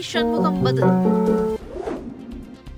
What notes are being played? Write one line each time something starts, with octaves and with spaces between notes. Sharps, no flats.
A#3
F#3
C3
F#3
A3
A3